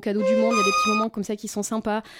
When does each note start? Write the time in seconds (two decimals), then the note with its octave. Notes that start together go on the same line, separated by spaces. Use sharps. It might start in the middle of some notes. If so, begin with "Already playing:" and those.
0.20 C5
0.53 D#6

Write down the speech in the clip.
cadeau du monde. Il y a des petits moments comme ça qui sont sympas.